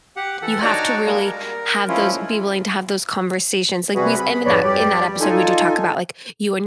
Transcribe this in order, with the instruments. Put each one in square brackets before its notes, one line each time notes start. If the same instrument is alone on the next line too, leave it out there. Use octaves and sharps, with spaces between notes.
[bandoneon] G4 F#5
E3 A4 F#5
D4 D#4 F#4 C#5 D5 A#5
G3 G#3 A#3
A#4
F3 G#3 C#4 E4 F4
[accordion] C3 G3 F#4 G#4 B4
B5
F2 G#2 F3 B4 C#5 D5
G3 G4 D5
D#4 F4 A4 G#5